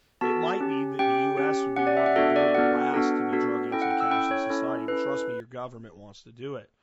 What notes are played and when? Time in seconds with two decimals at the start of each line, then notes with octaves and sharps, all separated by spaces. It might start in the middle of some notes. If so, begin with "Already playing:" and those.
0.21 B3 F#4 A4 A5
0.61 C#4 G4
0.99 C#4 G4 G5
1.37 C#4 G4
1.76 C#4 G4 F#5
1.87 D5
1.97 E5
2.06 F#5
2.16 B3 D4 F#4 A4 E5
2.36 D5
2.55 B3 D4 F#4 A4 F#5
2.94 B3 D4 F#4 A4
3.33 B3 D4 F#4 A4
3.71 C#4 E4 A4 G5
3.82 F#5
3.91 G5
4.00 E6
4.11 C#4 E4 A4 G5
4.31 C#5
4.50 C#4 E4 A4
4.88 C#4 E4 A4 B4